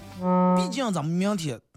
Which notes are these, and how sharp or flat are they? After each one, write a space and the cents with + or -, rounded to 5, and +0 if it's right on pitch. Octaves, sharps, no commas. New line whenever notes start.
F#3 -30